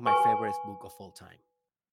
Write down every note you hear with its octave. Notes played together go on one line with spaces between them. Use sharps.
B4 G#5 C#6